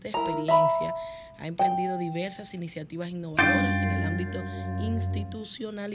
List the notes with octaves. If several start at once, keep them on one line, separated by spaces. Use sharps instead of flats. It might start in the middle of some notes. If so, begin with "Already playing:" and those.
E4 A#4 A#5
E5 A#5 B5
G5
F#2 G3 C#4 D4 F4 G5 A6 D7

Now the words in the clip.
de experiencia, ha emprendido diversas iniciativas innovadoras en el ámbito institucional